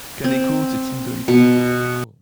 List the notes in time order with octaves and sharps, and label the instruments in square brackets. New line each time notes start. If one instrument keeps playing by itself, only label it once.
[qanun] C4
B2